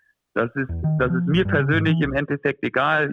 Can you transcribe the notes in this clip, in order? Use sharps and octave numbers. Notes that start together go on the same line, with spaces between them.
E2
D#3
D2
F3
A#1
G2
C#3
G#2
E3
B1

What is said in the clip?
das ist, das ist mir persönlich im Endeffekt egal.